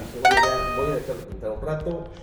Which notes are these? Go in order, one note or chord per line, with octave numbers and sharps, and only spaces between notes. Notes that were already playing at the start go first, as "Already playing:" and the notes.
F#5
G4
A#5
D#5